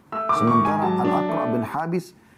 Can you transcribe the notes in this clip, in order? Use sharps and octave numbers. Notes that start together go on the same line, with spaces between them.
A3 E6
D6
D#3
C#6
G#2
G#5
F#3 A5
D4
A3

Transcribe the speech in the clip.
Sementara Al-Aqra bin Habis